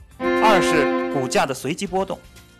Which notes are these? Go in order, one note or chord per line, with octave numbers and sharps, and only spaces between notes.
C4 F4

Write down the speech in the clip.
二是股价的随机波动，